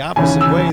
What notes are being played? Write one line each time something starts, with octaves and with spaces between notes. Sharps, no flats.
D#2 C#3 E3 G#5
E6